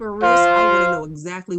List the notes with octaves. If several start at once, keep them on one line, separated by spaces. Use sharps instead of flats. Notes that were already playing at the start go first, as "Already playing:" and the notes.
F4 C5 F5